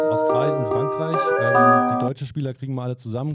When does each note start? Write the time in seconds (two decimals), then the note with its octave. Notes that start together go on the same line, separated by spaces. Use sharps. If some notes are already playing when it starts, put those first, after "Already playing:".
Already playing: D#4 A#4
0.29 G4
0.71 G4
1.14 G4 C#5
1.25 B4
1.36 C#5
1.55 B3